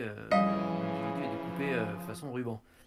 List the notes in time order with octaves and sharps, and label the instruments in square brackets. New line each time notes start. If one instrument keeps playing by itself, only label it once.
[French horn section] C#3 E3 [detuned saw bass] F3 [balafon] G3 F5 [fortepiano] D#5